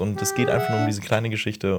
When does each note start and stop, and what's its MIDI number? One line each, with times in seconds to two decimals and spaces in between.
0.16 0.54 67
0.35 0.63 68
0.57 0.85 76
0.57 0.85 78
0.78 0.89 62